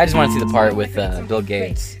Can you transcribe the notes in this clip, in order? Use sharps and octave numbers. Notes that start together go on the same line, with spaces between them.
A3 F4 A5 A#5 C6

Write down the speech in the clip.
I just want to see the part with uh, Bill Gates.